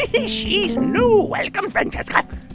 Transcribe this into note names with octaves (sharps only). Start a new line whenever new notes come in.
A3
G3 A#3
A#3
C4
A2 A#3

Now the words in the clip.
She's new. Welcome, Francesca.